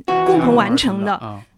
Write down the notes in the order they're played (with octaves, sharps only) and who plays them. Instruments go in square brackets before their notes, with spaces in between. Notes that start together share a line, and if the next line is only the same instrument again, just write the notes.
[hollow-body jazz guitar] E3 F#4
E3
C#2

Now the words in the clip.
共同完成的。